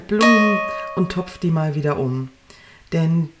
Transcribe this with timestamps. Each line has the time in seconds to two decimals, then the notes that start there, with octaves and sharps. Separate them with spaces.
0.21 C#5 D#5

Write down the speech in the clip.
Blumen und topf die mal wieder um. Denn